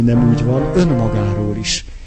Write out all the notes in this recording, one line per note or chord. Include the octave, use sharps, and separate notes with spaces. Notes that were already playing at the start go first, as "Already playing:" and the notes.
A#2 D3
C3 D#3
D3 F3